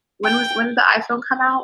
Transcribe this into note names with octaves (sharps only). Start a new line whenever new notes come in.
G5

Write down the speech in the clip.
when was when did the iPhone come out?